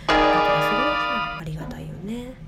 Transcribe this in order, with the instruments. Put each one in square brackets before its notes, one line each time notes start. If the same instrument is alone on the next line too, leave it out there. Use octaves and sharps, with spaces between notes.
[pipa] D#3 G#4 [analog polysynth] D5 [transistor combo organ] F5 B5 D#6